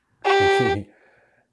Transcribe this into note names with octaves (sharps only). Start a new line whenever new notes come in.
G4